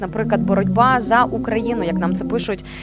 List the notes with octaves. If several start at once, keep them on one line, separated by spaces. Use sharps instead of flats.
D#3
A#3
F#3
C3
G#3
F#4
C4
A#2
C4
A#4
D#4
F#3
C4
F3